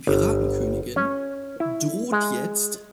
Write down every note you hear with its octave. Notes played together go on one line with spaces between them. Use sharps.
G1
C#4
E4
G#3